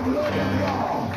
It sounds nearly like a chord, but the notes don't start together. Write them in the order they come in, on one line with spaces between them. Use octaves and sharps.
C3 G2 D#3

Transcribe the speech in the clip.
gloria a Dios.